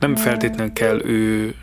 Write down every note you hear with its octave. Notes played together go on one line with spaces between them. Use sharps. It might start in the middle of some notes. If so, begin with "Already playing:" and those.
A3
A#4